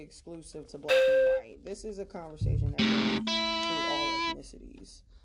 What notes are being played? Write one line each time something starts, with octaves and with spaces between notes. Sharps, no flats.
C5
G#1 C#2
G#2 C3 A3
E4